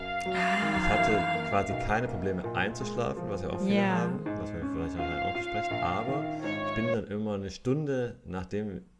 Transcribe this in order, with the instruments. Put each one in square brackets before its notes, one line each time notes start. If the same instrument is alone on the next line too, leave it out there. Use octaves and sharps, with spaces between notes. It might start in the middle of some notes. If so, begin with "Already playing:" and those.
Already playing: [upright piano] F#2 [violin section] F5
[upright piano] F#3
D#3
F#2
A#3
B1
A#3
A#2
G#3
F3
F3
G#3
G#2
C#4
[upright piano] F4 [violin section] F5
[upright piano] F4
A#1
D#3
[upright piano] G#2 [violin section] C#5